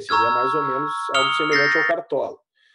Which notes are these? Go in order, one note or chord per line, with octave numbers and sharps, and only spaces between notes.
A#5 C#6 E6 F6 G#6
D#6 F6 C#7 F7 G7
G6 A6 A#6 C7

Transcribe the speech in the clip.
Seria mais ou menos algo semelhante ao Cartola.